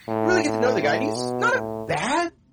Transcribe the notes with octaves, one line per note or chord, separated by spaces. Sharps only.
A2
A2
A2
B2
A2